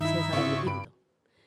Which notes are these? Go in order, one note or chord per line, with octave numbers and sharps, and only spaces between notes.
G2 D#3 D#4 E4 E5
G#1 C#3 C4 E4 C#6
G2 B5 D7